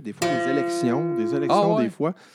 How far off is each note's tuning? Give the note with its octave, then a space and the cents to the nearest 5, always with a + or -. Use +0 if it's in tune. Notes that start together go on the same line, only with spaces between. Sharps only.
F3 -30